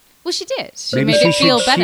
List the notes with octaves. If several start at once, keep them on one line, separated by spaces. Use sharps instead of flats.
C5
D5
B5
C#6
C5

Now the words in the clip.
Well, she did. She Maybe made she it feel should better.